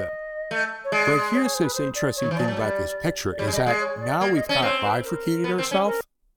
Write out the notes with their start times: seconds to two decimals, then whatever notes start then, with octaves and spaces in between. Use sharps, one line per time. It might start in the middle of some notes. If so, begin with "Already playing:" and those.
Already playing: D#5
0.51 A3
0.84 C#5
0.92 G#3 D5
1.33 C#5
1.44 C#5
1.54 C5
1.64 B4
1.74 C5
1.95 D5
2.16 C#5
2.23 D#3
2.31 E3
2.36 F3 D5
2.48 F#3
2.56 G3 D5
3.31 D5
3.39 G3 C#5
3.47 G#3
3.53 G3 D#5
3.66 G#3 D5
3.80 C#5
4.01 D5
4.21 A#3 D5
4.34 D#5
4.49 C#4 D5
4.62 C4 C#5
4.83 B4
5.04 A#4
5.44 B3
5.58 C4
5.71 C#4
5.85 A#4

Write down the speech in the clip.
them. But here's this interesting thing about this picture is that now we've kind of bifurcated ourselves.